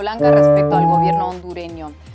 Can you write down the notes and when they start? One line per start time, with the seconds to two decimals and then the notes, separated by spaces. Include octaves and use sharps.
0.20 D3 D5
0.71 E3 G#5